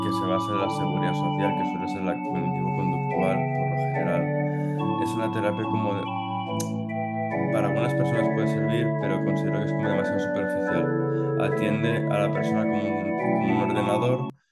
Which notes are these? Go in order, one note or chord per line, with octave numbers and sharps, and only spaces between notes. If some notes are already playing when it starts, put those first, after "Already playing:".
Already playing: A2 F#3 C#4 E4 B5 D6
D3 G3 D4 G5 B5
F#3 B3 D4 F#5 A5
C#3 F#3 B3
C#3 E3 B3 E5 G5
D3 F#3 B3 D4 D5 F#5
A2 F#3 B3 E4 A5 C#6
A2 F#3 C#4 A5 C#6
G5 B5
A2 E3 A3
E5 G5
C#3 F#3 C#4 E4 D5 F#5
D3 A3 E4 C#5 E5
D3 G3 C#4 E4
F#3 B3 D4 B4 D5
C#3 E3 B3 E4 A4 C#5
D3 A3 E4 C#5 E5
E3 A3 E4 D5 F#5
B2 F#3 A3 C#4 E4 E5 G5
F#5 A5
A5 C#6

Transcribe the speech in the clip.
que se basa en la seguridad social, que suele ser la cognitivo-conductual por lo general, es una terapia como de- para algunas personas puede servir, pero considero que es como demasiado superficial. Atiende a la persona como un, como un ordenador